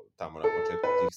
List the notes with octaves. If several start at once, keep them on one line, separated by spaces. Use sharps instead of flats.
A4
B4